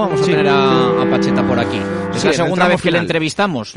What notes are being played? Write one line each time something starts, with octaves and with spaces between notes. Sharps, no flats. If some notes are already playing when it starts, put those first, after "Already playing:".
Already playing: F3
G4
G3
E3
G3
G2
G2
F3